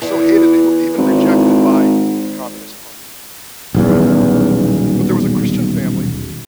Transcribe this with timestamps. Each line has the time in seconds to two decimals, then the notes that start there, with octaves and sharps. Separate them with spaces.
0.02 E2 E3
0.98 G#1
3.75 D#1 B1 E2